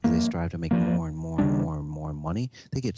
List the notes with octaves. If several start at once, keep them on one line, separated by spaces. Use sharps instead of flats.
G2 F3 A#3
G2 F3 A#3
C#3 G3 D4